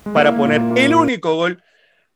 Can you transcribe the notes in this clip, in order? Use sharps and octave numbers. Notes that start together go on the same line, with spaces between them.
G#3
A#3 E4
A#2
A#2